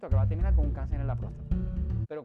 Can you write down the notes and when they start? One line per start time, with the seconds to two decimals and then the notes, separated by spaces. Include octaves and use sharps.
0.11 G2
0.41 B1
0.63 C#2
0.92 A#2
1.22 D3
1.51 F#3
1.76 D2
1.90 A2